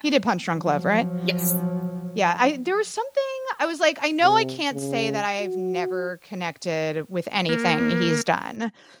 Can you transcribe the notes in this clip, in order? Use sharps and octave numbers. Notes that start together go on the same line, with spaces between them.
F3 F#3
C3
C#3
F#4
A#3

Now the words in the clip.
he did Punch Drunk Love, right? Yes. Yeah. I there was something I was like I know I can't say that I've never connected with anything he's done.